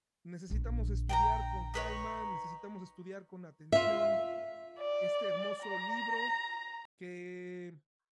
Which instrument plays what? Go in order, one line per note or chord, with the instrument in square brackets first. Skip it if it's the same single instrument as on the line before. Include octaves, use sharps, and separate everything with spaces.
[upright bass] A#1 D3
[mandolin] G5 A5 A#5
D#4 B4 C#5
[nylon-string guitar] F4 E5
[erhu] D5
A#5